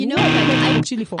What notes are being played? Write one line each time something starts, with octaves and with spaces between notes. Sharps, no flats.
B2 D#3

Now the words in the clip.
You know Who are you making I, the chili for?